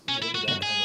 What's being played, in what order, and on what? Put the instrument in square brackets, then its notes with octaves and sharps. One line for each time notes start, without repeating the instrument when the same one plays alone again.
[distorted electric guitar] C#4
E4
F#4
F#4
G#4